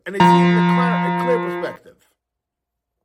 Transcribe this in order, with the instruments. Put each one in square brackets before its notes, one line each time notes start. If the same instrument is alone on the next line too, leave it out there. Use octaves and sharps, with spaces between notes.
[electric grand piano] F3 A#5